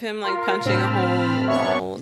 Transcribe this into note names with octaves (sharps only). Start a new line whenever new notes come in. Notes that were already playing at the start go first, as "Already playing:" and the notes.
F4 A#4 F5 C6
A2 C3 C4 D4 A5 B5 F6
B3 D4 C#5 E5 C#6